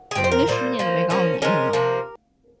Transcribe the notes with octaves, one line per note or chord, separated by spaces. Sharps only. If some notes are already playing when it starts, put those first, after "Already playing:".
G#4
F3 C4 G4
C5
A#4
A#2 G3 A#3 C5
F3 A#3 C#4
F3 A#3 C#4
F3 G#3 C#4 A#4
C3 F3 A#3